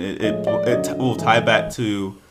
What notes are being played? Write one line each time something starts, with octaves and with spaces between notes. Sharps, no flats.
A2 F3 G#3 D#5
D5
F#2 D3 F#3 D#5
G#2 E3 A3
D#5